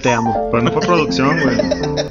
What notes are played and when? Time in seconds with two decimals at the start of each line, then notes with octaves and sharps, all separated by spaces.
0.07 A#5
0.17 A5
0.26 G5
0.35 A3 D5 F5
0.53 A3
0.72 A3
0.90 A3
1.08 F2
1.26 F2
1.44 F2
1.62 F2
1.80 D3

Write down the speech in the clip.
te amo. Pero no fue producción, güey.